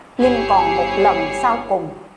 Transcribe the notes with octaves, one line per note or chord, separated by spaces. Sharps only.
G1 E4 G4 G#4 C#5 C7